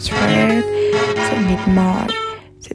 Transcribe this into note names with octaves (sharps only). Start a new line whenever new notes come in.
A#2 G#3
D3 C4
G#4
A#2 G#3
G#2
A4